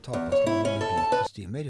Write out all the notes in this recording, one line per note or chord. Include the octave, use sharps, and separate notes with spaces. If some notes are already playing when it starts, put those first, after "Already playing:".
E2
C#5
E4
C#4
A4
A5
B4